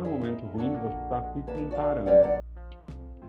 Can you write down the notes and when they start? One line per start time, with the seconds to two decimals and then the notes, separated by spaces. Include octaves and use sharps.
0.04 E4 G#4 D#5 E5
0.58 A#3 D4 F#4 A4 F#5
1.47 A#3 B4 A5
1.71 F#4 D5 D#5 F5
2.06 G3 C4 C#4 B4 D5 F#5
2.23 A#2 D3 F#3 D5 F#5